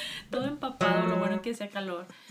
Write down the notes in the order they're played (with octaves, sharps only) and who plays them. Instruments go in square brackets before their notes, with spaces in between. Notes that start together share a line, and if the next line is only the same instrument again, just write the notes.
[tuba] F3 [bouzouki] F#3